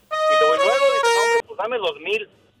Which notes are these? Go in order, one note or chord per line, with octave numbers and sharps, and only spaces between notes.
D#5
C#5
A#4